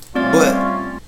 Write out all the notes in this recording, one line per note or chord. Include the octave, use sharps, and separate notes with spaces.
G3 A3 C4 C#4 F4 D5 A6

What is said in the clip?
But